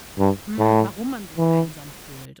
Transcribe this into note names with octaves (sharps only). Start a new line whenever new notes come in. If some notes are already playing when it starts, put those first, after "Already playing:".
G2
A2
E3